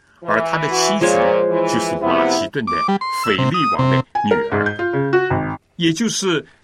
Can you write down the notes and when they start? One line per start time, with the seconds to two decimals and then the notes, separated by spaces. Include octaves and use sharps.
0.24 E3
0.71 F#4
1.01 A#2 F3 G#3 C5 C#5
1.49 E3
2.03 C3 B3 E4
2.67 D6
2.88 G3
3.01 C6
3.24 E6
3.38 C3
3.54 D#6
3.79 C3
4.15 G#5
4.31 A#4
4.52 G#2
4.66 G6
4.79 F4
4.93 C#3
5.13 F#4
5.30 G#1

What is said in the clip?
而他的妻子呢，就是马其顿的腓力王的女儿，也就是